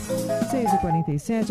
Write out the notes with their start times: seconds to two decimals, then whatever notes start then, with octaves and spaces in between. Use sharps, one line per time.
0.09 A#2 F3 C4 E4 C5
0.29 E5
0.50 F5
0.66 G#5
0.70 G5
0.90 G#5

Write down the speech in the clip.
6h47,